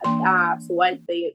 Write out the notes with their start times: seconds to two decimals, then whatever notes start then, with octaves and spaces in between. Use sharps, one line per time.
0.04 E3 A#3 D4 C6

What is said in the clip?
a, su arte.